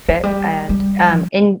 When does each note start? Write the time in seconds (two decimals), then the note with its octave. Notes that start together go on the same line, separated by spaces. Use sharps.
0.08 F3
0.23 G3
0.69 G3
1.09 F3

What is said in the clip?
fit and um in